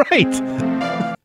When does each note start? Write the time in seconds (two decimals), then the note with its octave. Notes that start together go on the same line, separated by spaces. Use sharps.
0.14 G#3 C4
0.37 C3
0.59 F3 A3 C4
0.81 E3 D5 F5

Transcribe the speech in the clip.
right.